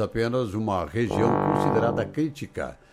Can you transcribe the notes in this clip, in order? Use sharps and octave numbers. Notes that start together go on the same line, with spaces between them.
G1